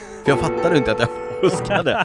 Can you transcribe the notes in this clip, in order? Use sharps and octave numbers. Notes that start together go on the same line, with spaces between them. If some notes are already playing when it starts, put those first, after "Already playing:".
Already playing: G#1 A4
A#1 A#2 F#3 B3 G4 A4
G4 A4
E2 B2 G3 G4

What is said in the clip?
För jag fattade inte att jag fuskade.